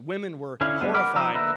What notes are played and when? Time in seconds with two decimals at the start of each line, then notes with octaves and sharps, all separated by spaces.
0.61 D3 C#4 E4 F5
0.80 G3 G#3 B3 D4
0.94 A#4 F#5 B5 D6 F6
1.16 F3 D#4 A#5 E6
1.35 D3 A#3 B4 E5 A#5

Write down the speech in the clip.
Women were horrified.